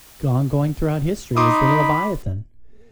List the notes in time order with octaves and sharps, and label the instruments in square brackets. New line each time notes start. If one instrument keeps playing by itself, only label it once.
[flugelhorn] D#4 [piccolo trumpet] B5 [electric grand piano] C6 D6 D#6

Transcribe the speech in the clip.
ongoing throughout history is the Leviathan.